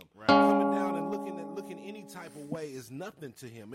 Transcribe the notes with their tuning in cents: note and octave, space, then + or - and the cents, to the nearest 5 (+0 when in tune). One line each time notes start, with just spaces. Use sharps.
G#3 -30 C#4 +20 F5 +0